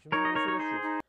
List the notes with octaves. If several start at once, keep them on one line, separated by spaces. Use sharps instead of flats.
D#4 A#4 C#5
D#5
A#4 C#5
C#5
G#4 C5
D#4